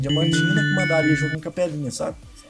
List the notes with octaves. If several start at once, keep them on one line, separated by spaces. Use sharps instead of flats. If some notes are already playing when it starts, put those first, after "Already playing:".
Already playing: C#3
D3 F#7
E3
D3 F#6
D3 A6
C#7
C#3 A6